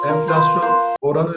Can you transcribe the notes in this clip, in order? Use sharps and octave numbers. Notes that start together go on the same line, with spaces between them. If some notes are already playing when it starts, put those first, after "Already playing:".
Already playing: F4
A#3 A#4
C5
F4 B4
A#3 C5